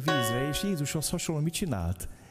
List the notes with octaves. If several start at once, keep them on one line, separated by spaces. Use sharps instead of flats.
F#4 C#5